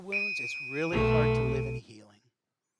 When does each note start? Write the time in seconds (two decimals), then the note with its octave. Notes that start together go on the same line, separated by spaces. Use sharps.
0.12 D7 D#7
0.92 B1 A3